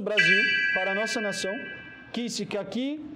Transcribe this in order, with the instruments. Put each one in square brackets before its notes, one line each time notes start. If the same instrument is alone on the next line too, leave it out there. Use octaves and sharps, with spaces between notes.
[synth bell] G6 G#6 B6 D7 E7 F#7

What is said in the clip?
Brasil, para a nossa nação, quis que aqui,